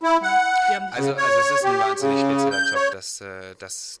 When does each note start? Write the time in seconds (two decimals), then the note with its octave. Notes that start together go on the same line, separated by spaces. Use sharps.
0.03 E4
0.23 F#5
0.97 C#3
1.17 C#5
1.63 G4
2.00 C#3
2.51 G6
2.75 C#5